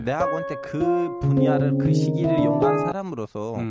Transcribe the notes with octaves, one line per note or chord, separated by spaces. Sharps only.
C#5
F4
C#3
C4
C#3
D#3
E4
D4
G#4